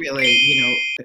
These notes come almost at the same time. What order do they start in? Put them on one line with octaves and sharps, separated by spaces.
D7 C7 G7 D#7